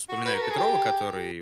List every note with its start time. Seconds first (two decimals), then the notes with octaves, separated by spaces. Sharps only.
0.09 F#4
0.25 B4
0.34 A#4
0.41 A4
0.50 G#4
0.58 G4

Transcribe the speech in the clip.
вспоминаю Петрова, который